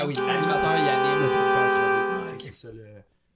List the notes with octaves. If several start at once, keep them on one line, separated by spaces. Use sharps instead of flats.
G#3 B3 G4